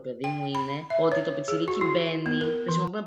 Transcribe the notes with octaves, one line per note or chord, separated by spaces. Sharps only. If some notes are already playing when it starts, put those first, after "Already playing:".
G5
B5
E5
C#5
G#4
F#4
E4
B3
A#4
E3